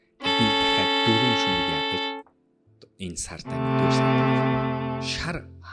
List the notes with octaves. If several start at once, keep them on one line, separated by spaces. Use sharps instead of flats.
C#4 A4
C3 A3